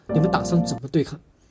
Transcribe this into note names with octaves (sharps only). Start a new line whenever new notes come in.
C2 A#2 F3 D5
A#2 F3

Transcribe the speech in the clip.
你们打算怎么对抗？